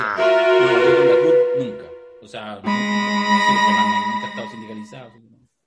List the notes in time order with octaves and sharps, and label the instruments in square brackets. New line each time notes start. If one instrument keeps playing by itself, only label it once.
[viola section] F4 F#4 A#4 [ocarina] E5
[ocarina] B4
[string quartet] G#3 B5 A#6